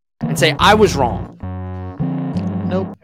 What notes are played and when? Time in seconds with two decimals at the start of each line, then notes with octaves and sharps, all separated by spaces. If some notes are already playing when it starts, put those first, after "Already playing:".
0.22 D#3 E3 A#3
0.38 C#3 C#4 D4
0.59 A#1 F#2 F3
1.43 F#2
2.00 D3 F3 C4
2.34 G2 F3 F#3 G#3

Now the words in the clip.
and say I was wrong? Nope.